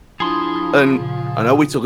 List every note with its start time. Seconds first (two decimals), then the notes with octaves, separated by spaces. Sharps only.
0.20 F3 D4 E4 G#4 C6 D#6
0.96 A#2 C#3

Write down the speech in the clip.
and I know we talk